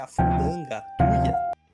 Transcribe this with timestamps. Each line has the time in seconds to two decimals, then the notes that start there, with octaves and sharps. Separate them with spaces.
0.18 D2 C3 F3 G5
1.00 D2 C3 F3 F5
1.33 F5